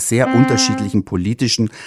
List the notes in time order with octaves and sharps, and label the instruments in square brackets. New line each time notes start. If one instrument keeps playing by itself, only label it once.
[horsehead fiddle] C4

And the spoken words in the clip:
sehr unterschiedlichen politischen,